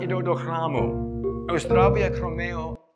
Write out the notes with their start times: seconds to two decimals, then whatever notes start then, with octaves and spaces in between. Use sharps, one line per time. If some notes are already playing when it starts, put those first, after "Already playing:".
Already playing: C3 A#3 F4 C5
0.77 C2 A#2 A#3 F4 A#4
1.24 G4
1.65 C5
1.70 C2 A#2 A#3 A#4